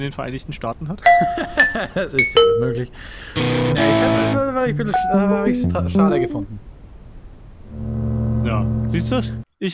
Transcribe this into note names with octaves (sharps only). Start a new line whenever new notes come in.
F5
A6
C#7
A#4
B2 D#3 B4
A2 C#4 E4
D3
F#5
G3
A4
B3
F2
F2
G3
F4
D4
D2 A#2